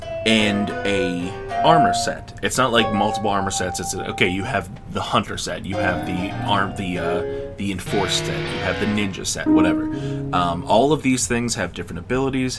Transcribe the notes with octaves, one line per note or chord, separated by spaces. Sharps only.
E4
A3 B3 F4 D#5
B3 F4 B4
C3 C#4 G4
F#3 A#3 F5 G5
C#5 G5
D#3 D#4 C5 F5 F#5
D3 B3 D4 D#4
D#5 F5 G#5 A5
A#2 F3 C4 F4 F#5 G#5
B2 F5
F3 C#4 G#4
D#3 E5
C#4 B4
D#4
C#3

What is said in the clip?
and a armor set. It's not like multiple armor sets. It's okay. You have the hunter set. You have the arm, the uh, the enforced set. You have the ninja set. Whatever. Um, all of these things have different abilities.